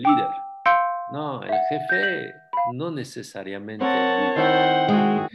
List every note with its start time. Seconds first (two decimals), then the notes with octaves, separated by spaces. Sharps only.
0.05 G5 D6 E6
0.66 F5 C6 E6 G6 C#7 D7
1.49 E5 F#5
1.89 G6 A#6
2.03 G6 F#7
2.53 F5 B5
3.81 C4 A#4 C#5 F#5 A5
4.36 D#3 E4 C5 F#5 G5
4.88 G#3 F#4 G#4